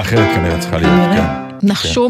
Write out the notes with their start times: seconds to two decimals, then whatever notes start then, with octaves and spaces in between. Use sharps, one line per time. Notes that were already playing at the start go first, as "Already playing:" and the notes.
0.16 A#3 E4 G4
0.50 F3
0.83 G3 D4 F4
1.17 C3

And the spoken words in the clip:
אחרת כנראה צריכה להיות, כנראה. כן. נחשו